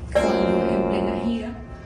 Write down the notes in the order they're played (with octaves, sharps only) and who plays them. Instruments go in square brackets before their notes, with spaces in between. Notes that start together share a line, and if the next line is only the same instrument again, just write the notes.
[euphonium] F#2 [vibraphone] A3 A#3 F4 [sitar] C4 [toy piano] D5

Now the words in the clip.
cuando en plena gira